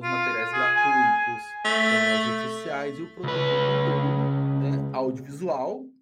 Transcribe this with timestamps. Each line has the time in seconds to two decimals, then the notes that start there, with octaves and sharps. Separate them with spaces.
0.03 F4
0.53 G#4
0.76 G#5
1.65 A3
3.24 C#2 B4